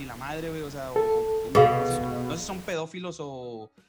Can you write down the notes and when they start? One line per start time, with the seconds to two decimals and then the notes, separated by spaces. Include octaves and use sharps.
0.96 A4
1.55 C2 B2 G#4 A4 F5